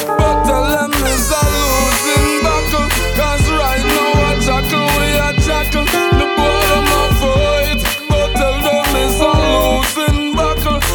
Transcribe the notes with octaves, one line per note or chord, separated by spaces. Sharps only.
G#4 A4
G#4 C#5
B3 C4 G#4
E4 F#4
C#3 F#3
F4 G4
F#5
G#5
G4
D#4
C#5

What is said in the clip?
But tell them it's a losing battle. Cause right now a tackle we a tackle The boy them a fight But tell them it's a losing battle.